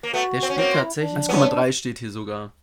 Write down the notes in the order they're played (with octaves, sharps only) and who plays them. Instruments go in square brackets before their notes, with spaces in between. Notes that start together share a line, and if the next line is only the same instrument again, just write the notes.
[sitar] A#3
[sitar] A3 B3 [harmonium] F#4
[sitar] C4
C#4
A#3 C4
[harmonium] F4
E4
D4
[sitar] B3 C#4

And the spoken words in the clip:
Der spielt tatsächlich. 1,3 steht hier sogar.